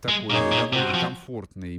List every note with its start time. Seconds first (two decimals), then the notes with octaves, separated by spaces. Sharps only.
0.08 G#3
0.30 A#2 A#3 D#4 G#4 C#5
0.52 A#2
0.73 C3 C4 F#4 C5 F#5
0.94 F3